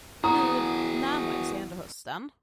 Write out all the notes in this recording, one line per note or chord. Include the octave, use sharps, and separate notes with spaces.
E2 E4 F#4 G#4 A#5 D#6